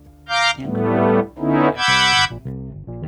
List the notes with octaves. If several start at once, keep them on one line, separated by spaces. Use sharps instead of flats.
F5 A#5 D6 F6 G6
A2 G3 A3 B3
D3 B3 C#4 D#4 E4
F#5 B5 D6 E6 G6 G#6